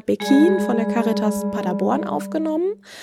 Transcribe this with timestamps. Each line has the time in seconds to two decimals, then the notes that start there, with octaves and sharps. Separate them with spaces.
0.20 G3 G#3 G#4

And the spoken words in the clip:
Bekin von der Caritas Paderborn aufgenommen